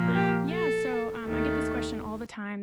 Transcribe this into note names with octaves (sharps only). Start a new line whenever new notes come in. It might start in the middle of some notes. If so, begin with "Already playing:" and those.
Already playing: A#2 F3 A#3
G4
A4
D#2 D#3 A3